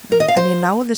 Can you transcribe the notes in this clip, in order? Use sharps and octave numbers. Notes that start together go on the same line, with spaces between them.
A#4
D#5
F5
C5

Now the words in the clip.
Já. en ég náði